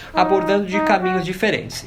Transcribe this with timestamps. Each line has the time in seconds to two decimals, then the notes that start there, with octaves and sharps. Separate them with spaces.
0.15 D#4
0.73 D#4
1.02 F#4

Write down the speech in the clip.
abordando de caminhos diferentes.